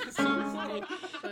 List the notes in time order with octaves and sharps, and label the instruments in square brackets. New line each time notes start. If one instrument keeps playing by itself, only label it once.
[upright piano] G#3 [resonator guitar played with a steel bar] C#4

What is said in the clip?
Sí, sí.